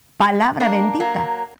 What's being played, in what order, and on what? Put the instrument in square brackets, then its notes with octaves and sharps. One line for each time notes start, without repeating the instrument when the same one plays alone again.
[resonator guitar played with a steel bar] A#3 D4
F#3 A#3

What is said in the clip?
palabra bendita